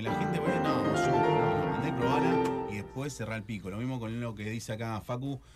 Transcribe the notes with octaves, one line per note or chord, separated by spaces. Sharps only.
F2 D3 G3 A#3 G4
F2 D3 G3 A#3 C4 C5
D#4 D#5
D#2 D3 A3 D#4 D#5
F4 F5
G4 G5
A4 A5
D#2 D3 A3 A#4 A#5
C2 C3 F3
C2 C3 F3 A#4 A#5
A4 A5
G4 G5
A4 A5